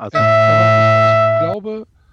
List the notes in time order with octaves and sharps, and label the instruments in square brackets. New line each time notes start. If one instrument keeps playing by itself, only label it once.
[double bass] A2 [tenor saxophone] E5